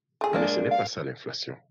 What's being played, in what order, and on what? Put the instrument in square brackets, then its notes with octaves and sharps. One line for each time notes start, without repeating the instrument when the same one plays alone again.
[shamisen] A3 G#4
[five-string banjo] G#3 A#3 D4
[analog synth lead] F5